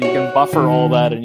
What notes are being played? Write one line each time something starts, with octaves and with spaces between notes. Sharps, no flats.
F#4 C#5
D#3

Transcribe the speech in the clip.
you can buffer all that, and